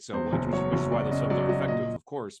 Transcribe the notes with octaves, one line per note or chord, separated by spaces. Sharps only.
E2 C5
F#1
F#3 C#5
F#1
F#3 D5
C#3 D#5
F#3 D5
F#3 D#5
A#2 D#5